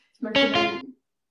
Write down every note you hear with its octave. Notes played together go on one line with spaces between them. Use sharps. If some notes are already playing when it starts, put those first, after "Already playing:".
C#4
F4